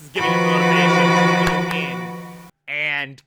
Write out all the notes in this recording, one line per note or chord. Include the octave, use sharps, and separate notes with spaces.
D#3 F3 F#4 B4 B5 D6